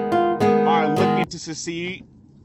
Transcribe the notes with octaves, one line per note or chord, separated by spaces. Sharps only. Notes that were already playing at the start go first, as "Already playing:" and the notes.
Already playing: D#3 G#3 B3
F4
D#3 G#3 B3
D#3 G#3 B3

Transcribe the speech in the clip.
are looking to succeed.